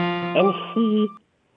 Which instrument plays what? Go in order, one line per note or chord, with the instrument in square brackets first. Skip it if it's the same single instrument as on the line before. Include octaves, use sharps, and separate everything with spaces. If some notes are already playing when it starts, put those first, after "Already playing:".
Already playing: [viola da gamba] F3
[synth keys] D6